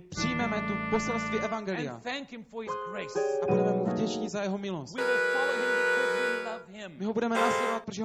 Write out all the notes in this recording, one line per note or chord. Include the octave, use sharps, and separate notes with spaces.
D1 D#3 E3 D4
A1 G3 A3
G#4 C5 C6 D#6 F#6
G4 G#4 C#5 D5 G5
B2 F#3 D#4 F#4 D#7
A3 A#3 D#4 F#4 G#4
F#3 G#3 A#4 B4
G3 G#3 A#3 A4 C5